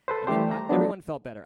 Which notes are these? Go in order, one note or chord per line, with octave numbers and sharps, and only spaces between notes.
A4 B4 C5
E3 G3 A3 G4 C5
A#5
F3 F#3 G#3 B3 D4